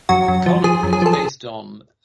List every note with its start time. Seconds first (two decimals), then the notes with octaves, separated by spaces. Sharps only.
0.09 F#2 F#4
0.28 F#2
0.46 F3
0.64 F3 G#4
0.83 F#2
0.93 G#4
1.02 F3 A4
1.13 G#4